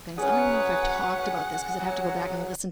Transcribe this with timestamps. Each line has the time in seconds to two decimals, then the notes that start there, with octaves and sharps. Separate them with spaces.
0.18 F#3 C#4 G#4 B4 C#5 F#5
1.80 F#3